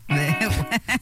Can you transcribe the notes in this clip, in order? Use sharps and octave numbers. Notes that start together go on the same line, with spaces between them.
C#3 D#4 F#4
F#2 D#4 F#4
C#3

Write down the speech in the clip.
Mais,